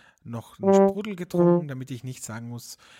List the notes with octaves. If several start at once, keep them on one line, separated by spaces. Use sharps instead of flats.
G3
F3